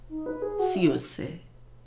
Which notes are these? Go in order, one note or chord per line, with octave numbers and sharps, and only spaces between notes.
D#4
B4
G#4
F#4
E4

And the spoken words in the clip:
سی و سه.